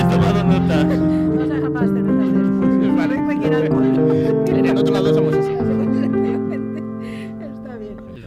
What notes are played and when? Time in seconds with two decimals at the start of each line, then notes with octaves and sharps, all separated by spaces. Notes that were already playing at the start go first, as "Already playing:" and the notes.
Already playing: C2 F3
0.19 C2
0.47 F2
0.74 D#4
1.01 D#4
1.27 D3
1.55 D3
1.81 G3
2.08 C4
2.35 G3
2.62 C4
2.89 D4
3.17 D4
3.44 D#3
3.71 C3
3.97 D#3
4.25 A3
4.51 C3
4.78 D#3
5.05 D#3
5.32 G4
5.60 A2
5.86 C4
6.13 G4